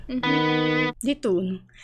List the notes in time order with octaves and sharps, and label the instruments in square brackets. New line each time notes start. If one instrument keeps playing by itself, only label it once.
[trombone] D#3 [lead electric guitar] B3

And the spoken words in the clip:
Uhum. De tudo.